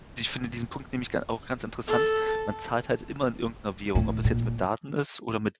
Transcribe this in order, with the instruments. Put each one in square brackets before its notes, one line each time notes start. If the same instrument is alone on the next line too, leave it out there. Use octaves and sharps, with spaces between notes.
[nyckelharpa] A4
[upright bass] D#2 A2
A#2